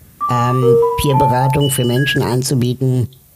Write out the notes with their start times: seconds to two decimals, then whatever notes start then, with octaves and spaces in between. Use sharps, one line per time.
0.21 D6
0.62 A#4
0.82 B5
1.14 A5
1.61 F#7
1.96 G#6